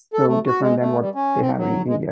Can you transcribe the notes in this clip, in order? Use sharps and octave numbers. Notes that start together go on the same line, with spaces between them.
A4
A3
F#4
G#3
A3
G3
C#4
C4
F#3
G#3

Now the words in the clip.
so different than what they have in India.